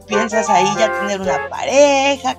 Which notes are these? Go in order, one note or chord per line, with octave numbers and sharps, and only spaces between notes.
F#4 G4 A4 C5
A#4 D#5 G5
F#5 G#5 A5 D6
F4 G4 C5
G#4 A4 C#5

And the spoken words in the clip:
piensas ahí ya tener una pareja,